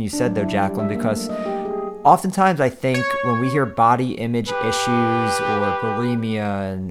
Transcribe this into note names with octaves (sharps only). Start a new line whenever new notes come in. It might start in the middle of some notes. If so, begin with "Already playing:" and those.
D4
F#3
E4
G3
E5
A#3
A3
D#5
G4
G#4
C#5
G4 B4